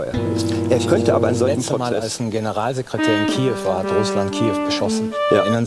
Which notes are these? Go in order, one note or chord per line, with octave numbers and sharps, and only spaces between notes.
G2 A#2 E3 B3
D#4
G3
G3
D4
A3
D5